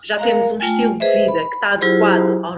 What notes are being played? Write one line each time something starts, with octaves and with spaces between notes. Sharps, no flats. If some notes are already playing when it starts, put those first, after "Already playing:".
A#4 F5 A#5
A3 F4 G5 G#5
G#4 B4 C5 D#5 E5
B5
F#3 E4 F4 G4 G#4 C5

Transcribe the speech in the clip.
já temos um estilo de vida que está adequado ao